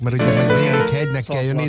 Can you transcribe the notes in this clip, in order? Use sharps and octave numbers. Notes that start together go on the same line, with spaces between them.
D3 F3 A3 D5
C#5
D5
B4
A4
A#4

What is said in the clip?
mert ugye meg végig hegynek kell jönni,